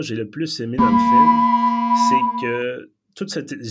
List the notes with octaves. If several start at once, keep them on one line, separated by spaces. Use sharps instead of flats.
A#3 B5